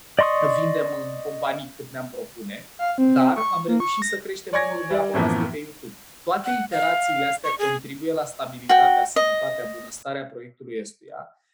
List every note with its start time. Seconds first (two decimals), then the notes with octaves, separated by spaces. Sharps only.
0.19 D5 D#5 C6 C#6 D#6
2.79 F5
2.98 C4
3.36 C#6
3.68 A#3
3.80 C#6
4.02 A#6
4.53 C#5 D5 G#5 C#6 G#6 A#6
4.91 G3 D5
5.14 F#2 A2 E3 F3 A#3 B3
6.45 F#5
6.71 F5
7.44 C#6
7.59 G#4
8.69 F#4 G5
9.16 D#5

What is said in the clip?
vindem în companii cât ne-am propune, dar am reușit să creștem numărul de abonați de pe YouTube. Toate iterațiile astea contribuie la stabilitatea, sănătatea, bunăstarea proiectului estuia,